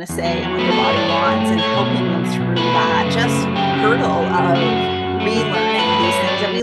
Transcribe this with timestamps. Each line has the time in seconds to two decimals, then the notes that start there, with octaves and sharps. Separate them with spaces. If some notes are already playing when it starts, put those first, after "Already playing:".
0.09 E2
0.25 F#3
0.43 F#3
0.59 A3 B3
0.70 G2 A4
0.84 C#5
0.92 G2 D5
1.08 G2 C#5
1.25 A3
1.40 A3
1.57 A3 C#5
1.74 B2
1.90 F#3
2.07 B2
2.24 F#3
2.40 B2
2.56 A3 B4
2.73 A3
2.89 F#2
3.06 C#3
3.23 A3
3.39 F#2
3.55 C#3 G4
3.72 C#3
3.88 F#2
4.05 F#2
4.21 F#3
4.37 C#3
4.55 A3 F#4
4.71 F#2
4.87 F#2
5.05 F#2
5.20 A3
5.37 D3
5.54 A3 A4
5.70 A3
5.79 B4
5.86 G2
6.02 G2 C#5
6.20 F#3
6.27 D5